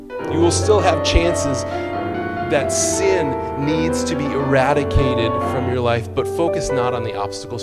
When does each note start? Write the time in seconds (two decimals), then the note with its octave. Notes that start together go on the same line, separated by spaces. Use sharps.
0.10 B4
0.19 F2 C3 E3 G3 A#4
0.40 C4 C5
0.62 C#4 C#5
0.79 D#5
0.84 D4 D5
1.06 D4 D5
1.22 E5
1.27 D#4 D#5
1.71 F4 F5
1.93 A#1 G#2 E3 F4 F5
2.14 F#4 F#5
2.36 F4 F5
2.58 E4 E5
2.80 E4 E5
2.92 A4
3.02 A#4
3.62 A#4
3.67 E2 B2 G3 B3 B4
3.89 C4 C5
4.10 C#4 C#5
4.25 D4 D5
4.39 D4 D5
4.91 C#5
4.97 D4 D5
5.19 C#4 C#5
5.41 G1 G2 D#3 F4 F5